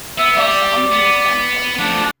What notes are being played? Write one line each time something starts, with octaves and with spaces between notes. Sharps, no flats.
B3 E5
G3 D5
B3
F3 A3 D4